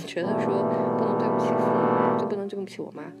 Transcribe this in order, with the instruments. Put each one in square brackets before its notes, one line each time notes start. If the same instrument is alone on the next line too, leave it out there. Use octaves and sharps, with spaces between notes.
[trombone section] G#2 B2 E3 G3 A3 A#3